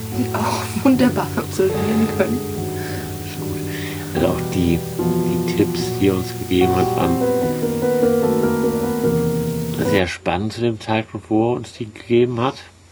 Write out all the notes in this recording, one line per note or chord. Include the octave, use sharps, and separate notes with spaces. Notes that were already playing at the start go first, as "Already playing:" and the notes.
Already playing: A2 F#3 A3
A2 F#3
G2 D3 F#3
A4
G2 D3 F#3 G#3 G#4
G2 D#3 F#3
G2 D#3 F#3
E2 B2 F#3 G3 G4
E2 B2 F3 F#3 F4
A#2 F#3
A#2 F#3 F#4
G3 G4
C4 C5
B3 B4
F#2 D#3 F#3 B3 B4
A#3 A#4
B3 B4
A#3 A#4
F#2 D#3 F#3 A3 A4
A#3 A#4
A#3 A#4
B3 B4
E2 C3 D#3 A#3 A#4
B3 B4